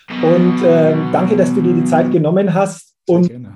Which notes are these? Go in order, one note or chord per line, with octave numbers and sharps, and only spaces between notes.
B1 B2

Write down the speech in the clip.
Und äh, danke, dass du dir die Zeit genommen hast und